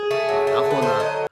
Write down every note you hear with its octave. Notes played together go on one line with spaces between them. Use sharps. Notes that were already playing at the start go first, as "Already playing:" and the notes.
Already playing: G#4
A3
F#3
A3
D3
B4
D3 C5
F#3 D#5